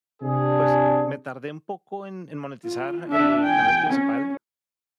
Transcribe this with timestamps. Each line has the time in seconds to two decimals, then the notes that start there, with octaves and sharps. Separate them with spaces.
0.22 C3 D4 G#4
2.65 F4
3.07 D4 E5
3.43 G5 G#5
3.90 C#4